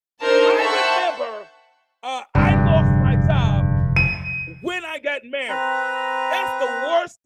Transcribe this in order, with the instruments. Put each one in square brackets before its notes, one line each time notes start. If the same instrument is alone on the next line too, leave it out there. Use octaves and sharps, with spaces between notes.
[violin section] D4 D#4 A#4 C5 A5
C5 E5 F#5 G5 A5 C#6
[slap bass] F1 E2 D3 [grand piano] G2
[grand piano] D#7
[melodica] C4 B4 A#5